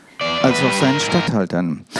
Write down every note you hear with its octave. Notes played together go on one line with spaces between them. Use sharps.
E2 D5
E2
B4
G3
G#2 A#4
G#2
A#4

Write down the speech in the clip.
als auch seinen Statthaltern.